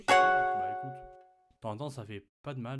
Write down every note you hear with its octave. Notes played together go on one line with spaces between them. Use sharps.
F#4 G#4 C#5 F#5